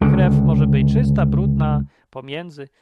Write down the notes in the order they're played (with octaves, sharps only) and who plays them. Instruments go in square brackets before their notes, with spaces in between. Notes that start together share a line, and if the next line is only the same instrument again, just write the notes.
[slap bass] C#2 D3